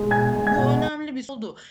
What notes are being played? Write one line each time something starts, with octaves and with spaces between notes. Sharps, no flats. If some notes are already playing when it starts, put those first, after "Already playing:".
Already playing: B2 G#3
B2 G#5 G#6
G#3
G#5 G#6
B2